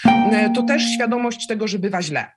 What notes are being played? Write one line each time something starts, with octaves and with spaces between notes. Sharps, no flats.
A#3 G5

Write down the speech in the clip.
e, to też świadomość tego, że bywa źle.